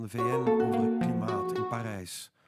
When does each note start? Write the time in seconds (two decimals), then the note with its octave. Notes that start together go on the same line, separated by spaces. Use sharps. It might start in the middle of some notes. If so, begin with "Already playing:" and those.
0.18 F#4 C#5
0.32 A#4
0.46 A#3 A4
0.60 F#4
0.73 A#3
1.01 F3
1.28 F#4
1.56 F#4